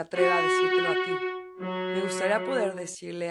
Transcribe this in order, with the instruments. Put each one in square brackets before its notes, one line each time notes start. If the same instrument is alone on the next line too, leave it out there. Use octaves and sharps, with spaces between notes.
[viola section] F#4
F#3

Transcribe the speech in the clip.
atreve a decírtelo a ti. Me gustaría poder decirle